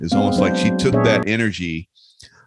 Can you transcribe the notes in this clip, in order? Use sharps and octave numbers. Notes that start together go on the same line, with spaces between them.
G#3 B3 C4 F5
F#3 D4 C5
F#3 C4
A#2 B3 D4 G#4 C#5 E5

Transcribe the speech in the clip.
It's almost like she took that energy,